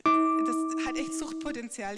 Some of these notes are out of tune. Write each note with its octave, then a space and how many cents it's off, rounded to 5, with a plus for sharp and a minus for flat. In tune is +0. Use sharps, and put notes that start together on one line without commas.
E4 -45 D6 +0